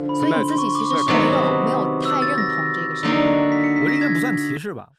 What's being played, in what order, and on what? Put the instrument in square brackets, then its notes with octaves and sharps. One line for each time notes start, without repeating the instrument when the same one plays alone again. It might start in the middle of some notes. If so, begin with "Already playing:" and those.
Already playing: [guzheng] D3 F3
[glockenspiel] B5
C6
C6
C#6
D6
C#6
[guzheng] C3 D#3 F#3 B3 [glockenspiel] D6
[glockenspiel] D#6
E6
A6
A#6
[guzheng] D3 F#3 A#3 D#4 F#4
[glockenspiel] B6
C#7
B6
A#6
G#6